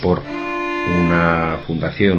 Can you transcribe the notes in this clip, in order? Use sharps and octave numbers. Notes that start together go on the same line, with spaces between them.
D4 F4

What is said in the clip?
por una fundación,